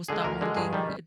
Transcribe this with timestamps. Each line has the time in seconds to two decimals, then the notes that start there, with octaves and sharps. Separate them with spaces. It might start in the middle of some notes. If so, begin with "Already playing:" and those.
0.08 D3 G#3 G#4
0.24 D2 A#4
0.41 D3 G#3
0.57 G2 G#4
0.73 D#3 G3